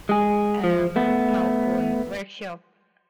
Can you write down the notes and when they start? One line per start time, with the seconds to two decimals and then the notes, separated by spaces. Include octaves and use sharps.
0.09 G#3 G#4
0.64 F3
0.96 A3 B3